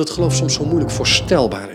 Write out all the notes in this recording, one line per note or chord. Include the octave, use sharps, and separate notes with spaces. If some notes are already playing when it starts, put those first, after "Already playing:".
B1 C3
A#1 D#2 G#2 B2 F3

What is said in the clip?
het geloof soms zo moeilijk voorstelbaar